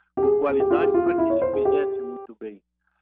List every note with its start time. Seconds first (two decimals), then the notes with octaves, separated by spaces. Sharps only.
0.17 G4
0.23 G#4
0.49 G#4
0.60 G4
0.70 F4
0.79 G#4
0.83 G4
0.94 F4
1.06 F4
1.18 E4
1.30 C#5
1.42 C5
1.53 G#4
1.65 G4